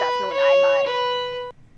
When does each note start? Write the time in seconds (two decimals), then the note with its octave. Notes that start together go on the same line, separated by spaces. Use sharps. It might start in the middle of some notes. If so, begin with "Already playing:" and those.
Already playing: B4
0.33 C#5
0.86 B4